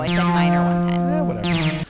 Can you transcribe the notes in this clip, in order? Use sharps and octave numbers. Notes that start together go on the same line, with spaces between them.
F3
F3
E3
D#3